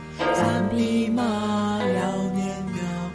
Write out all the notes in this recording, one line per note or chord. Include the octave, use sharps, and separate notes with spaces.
D3 F3 A#3 E4
B3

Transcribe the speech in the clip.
三匹马要念庙，